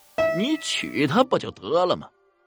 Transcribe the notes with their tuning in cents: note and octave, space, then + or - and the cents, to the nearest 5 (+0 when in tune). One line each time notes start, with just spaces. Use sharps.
E5 -25